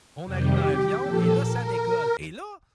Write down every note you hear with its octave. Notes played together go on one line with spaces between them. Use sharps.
F2 C3 D#3 G3 G4
A#2 F3 A4
A#4